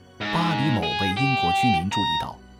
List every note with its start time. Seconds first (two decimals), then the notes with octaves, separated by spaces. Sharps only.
0.21 G#2
0.83 G#4
1.17 G4
1.92 A#5